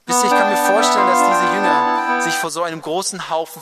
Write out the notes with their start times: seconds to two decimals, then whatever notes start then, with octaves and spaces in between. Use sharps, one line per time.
0.09 B3
0.30 D4 G5
0.47 B3 A5
0.64 G5
0.75 B3
0.81 E5
0.97 F4 F5
1.19 D4
1.31 G5
1.42 B3
1.63 E4 A5
1.86 E4
1.97 G5
2.08 B3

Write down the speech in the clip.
Wisst ihr, ich kann mir vorstellen, dass diese Jünger sich vor so einem großen Haufen